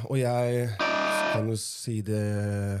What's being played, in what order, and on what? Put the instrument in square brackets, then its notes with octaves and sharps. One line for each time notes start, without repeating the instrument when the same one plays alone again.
[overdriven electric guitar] D#4 D5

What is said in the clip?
Og jeg kan jo si det